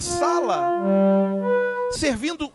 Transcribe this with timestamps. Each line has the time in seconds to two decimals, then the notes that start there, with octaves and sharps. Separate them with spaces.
0.01 F4
0.51 F4
0.75 G3
1.41 B4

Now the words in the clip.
sala, servindo